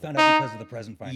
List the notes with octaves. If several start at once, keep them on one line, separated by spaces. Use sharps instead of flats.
D#4